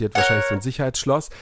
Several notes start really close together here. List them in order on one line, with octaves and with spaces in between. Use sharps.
F#5 C#5 A#4